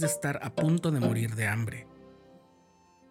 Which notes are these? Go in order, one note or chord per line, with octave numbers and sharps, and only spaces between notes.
A#4 D5
D#3 A#3 D4 E4 A#4 C5
G#2 C3 E3 F3 G#3 A3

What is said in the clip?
de estar a punto de morir de hambre.